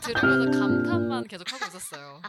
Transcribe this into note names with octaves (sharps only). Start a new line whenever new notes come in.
G6
C3 F6
D4
A#2
A#2